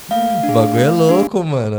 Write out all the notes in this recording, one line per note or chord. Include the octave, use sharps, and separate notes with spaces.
A3 F5
D4
G#4
A3
D4 G#4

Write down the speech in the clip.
O bagulho é louco, mano.